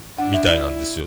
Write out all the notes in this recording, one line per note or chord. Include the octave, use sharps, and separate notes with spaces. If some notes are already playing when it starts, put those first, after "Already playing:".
D4 F#5
E5
E4 D5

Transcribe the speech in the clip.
みたいなんですよ。